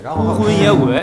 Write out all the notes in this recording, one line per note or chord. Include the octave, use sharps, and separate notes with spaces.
G2
A2
E3
D3
C3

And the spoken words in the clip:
然后孤魂野鬼。